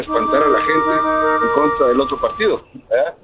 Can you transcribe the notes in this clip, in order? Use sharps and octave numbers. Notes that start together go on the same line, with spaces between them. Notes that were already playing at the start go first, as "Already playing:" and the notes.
D#4 D6
D#4
A#4
A#4
D#4
D#4
A#4
A#4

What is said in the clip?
espantar a la gente en contra del otro partido.